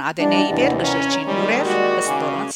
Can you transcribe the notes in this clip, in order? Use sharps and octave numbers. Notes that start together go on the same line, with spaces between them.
E3 G3 D4 D5 D#5 F#5
D#2 C3 E3
C#4 C#5 A#5
A#2 D#3 G3 G#3 C#5 G#5
F#4 D5 C#6 D6
C#3 G#5 D6